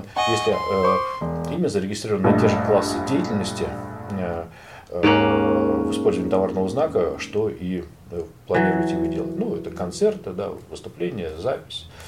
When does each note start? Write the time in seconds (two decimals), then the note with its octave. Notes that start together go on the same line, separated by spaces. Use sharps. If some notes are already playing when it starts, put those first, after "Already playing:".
0.16 D#5 F#5 G#5 C#6
0.52 C6
0.83 C5 C#6 D6
1.21 E1
2.24 A#1 G2 A3 D#5
5.03 G#2 A#3 C#4 F#5
8.54 E3 F#3